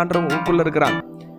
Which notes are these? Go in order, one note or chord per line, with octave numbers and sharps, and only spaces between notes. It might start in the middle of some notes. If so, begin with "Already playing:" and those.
F3
G3 C#4 F4
D3
E3 C#4 D5